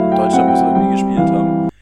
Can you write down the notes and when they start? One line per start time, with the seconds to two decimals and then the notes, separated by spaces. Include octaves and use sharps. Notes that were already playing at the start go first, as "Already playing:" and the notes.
Already playing: F#3 A3 E4 E5 F5
0.12 G5
0.33 C4 F#5
0.48 G5
0.54 F#5
0.75 G3 G5
1.17 E3 F5